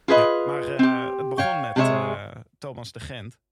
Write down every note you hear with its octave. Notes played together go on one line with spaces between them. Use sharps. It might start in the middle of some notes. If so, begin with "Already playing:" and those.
F4 G#4 B4 D#5
C4 G4
C#5 F5 G5
C3 G#3 G#4 C#5 E5